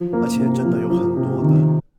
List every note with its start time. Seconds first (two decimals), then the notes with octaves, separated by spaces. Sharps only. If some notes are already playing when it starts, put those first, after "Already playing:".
Already playing: F3
0.13 A#3
0.39 C3
0.65 F3
0.90 F3
1.16 C3
1.42 D#3